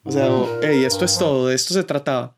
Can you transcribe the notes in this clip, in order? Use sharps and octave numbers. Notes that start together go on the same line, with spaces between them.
G#2
A#2
A#4
A#4
G2
F3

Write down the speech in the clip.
O sea, hey, esto es todo, de esto se trataba.